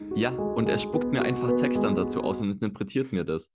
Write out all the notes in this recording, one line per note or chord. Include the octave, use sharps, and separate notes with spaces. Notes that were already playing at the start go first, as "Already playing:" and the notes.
Already playing: G#3 D#4
F#4
G#3
G#3
B3
F#4
B3
G#3
F#4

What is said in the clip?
ja, und er spuckt mir einfach Text dann dazu aus und interpretiert mir das.